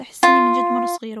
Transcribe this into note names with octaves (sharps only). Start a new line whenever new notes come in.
F4